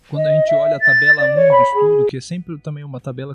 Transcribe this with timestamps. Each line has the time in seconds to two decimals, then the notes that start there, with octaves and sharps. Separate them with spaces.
0.17 D#5
0.46 E5
0.81 A6
1.20 D5
1.35 C#5
1.52 B5
1.75 G#4